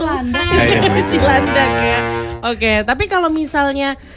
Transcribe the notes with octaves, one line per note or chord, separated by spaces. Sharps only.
F4
G2
A#2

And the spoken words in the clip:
Cilandak. Iya, iya, Cilandak, Cilandak. ya. Oke, tapi kalau misalnya